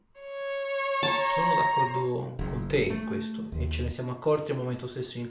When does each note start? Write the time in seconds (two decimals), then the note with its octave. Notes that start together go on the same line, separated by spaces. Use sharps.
0.21 C#5
1.03 A5 A#5
2.39 F#1
2.90 A3
3.52 D#2